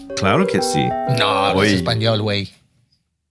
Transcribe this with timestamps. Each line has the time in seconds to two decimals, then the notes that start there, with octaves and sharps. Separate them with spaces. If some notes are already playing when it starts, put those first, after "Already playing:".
Already playing: C#4
0.10 G4 C#5
0.25 A#4
0.34 G4
0.42 B4
0.58 B3 G5
0.74 G5
0.83 G#4
0.91 E5
1.06 C#4 B4
1.19 B4
1.31 C#4 C#5
1.55 G4
1.79 G4
2.04 B3